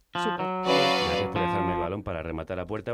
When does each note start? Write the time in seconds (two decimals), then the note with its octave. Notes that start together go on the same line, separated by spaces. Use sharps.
0.15 F3
0.39 F#3
0.64 C#4 F#4 B4 D5 F5
1.36 F3